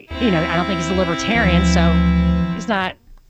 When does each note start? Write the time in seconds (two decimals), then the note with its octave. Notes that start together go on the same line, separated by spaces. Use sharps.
0.11 D#2 C4 E4
1.35 D2 E3 F3